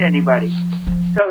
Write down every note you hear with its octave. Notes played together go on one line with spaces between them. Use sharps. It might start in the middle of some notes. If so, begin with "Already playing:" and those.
Already playing: F3
F3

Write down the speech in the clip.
anybody. So